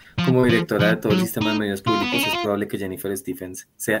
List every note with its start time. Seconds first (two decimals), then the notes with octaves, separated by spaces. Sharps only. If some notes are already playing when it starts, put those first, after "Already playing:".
0.19 F3
0.49 F3
0.80 F3
1.10 F#3
1.41 D#4
1.87 F4
2.01 B3
2.12 C#4
2.22 D#4
2.33 F4